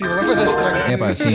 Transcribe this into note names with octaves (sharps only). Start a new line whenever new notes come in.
D6 F#6 G6 A6
E4 F4 G#4
D2 D#5 F5 A5
A#4 F#5 A5 C6
F6 G6 G#6
F#6 G6 A6 C#7 D7 E7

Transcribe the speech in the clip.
Evil. É bué da estranho. É, pá, sim.